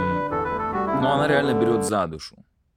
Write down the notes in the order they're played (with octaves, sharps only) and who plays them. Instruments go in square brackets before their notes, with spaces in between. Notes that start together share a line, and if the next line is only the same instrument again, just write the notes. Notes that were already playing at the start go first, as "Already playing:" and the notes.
Already playing: [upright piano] D3 [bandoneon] B4
[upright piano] D4
[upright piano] E2 [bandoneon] A4
[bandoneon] B4
[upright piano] A3
[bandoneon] A4
[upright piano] G3 [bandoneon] F#4
[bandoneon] E4
[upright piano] C#3
[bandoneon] D4
[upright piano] C#3 [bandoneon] E3
[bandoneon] E3
[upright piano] B3
[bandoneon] D3
[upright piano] A3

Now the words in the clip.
Но она реально берет за душу.